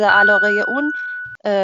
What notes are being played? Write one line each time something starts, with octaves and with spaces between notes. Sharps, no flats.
F#6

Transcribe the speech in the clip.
علاقه اون